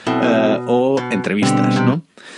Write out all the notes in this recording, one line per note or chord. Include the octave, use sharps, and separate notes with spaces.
B2 F#3 C4 E4 A4
B2
B2 D3 G3 C4 G4
C3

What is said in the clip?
eh, o entrevistas, ¿no?